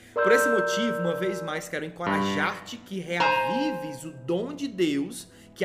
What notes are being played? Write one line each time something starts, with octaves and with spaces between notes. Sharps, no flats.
A#4 D5 C6 E6 G6
G2
C5 G#5 A#5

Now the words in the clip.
Por esse motivo, uma vez mais, quero encorajar-te que reavives o dom de Deus que